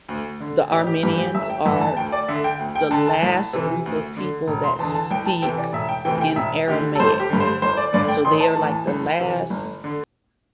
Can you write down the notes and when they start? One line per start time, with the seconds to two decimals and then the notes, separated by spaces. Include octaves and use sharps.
0.09 D2
0.40 D3
0.71 A1 G4
0.87 G4
1.03 G2 E3 G4
1.18 G4
1.34 G1 E5
1.50 G5
1.66 G2 E3 E5
1.81 A5
1.97 D2 G5
2.12 D5
2.28 D3 E5
2.44 G5
2.59 D2
2.75 G5
2.91 D3 A5
3.07 A5
3.23 C2
3.53 C3 E3
3.86 D2
4.17 D3
4.48 E1
4.64 C6
4.79 E2 A5
4.83 D3
4.95 A5
5.11 C2 G5
5.26 A5
5.42 C3 E3 G5
5.58 D5
5.73 E1 E5
5.89 G5
6.05 D2 C3 E3 G5
6.21 G5
6.36 E1 E5
6.68 D2 D3 G4
6.95 A4
7.00 G1 C5
7.20 G4
7.30 G2 D3
7.40 C5
7.62 G1 C5
7.77 D5
7.93 G2 D3 D5
8.08 G5
8.25 A1 C6
8.40 A5
8.56 A2 E3 A5
8.72 A5
8.87 C2
9.20 C3 E3
9.50 G1
9.84 D3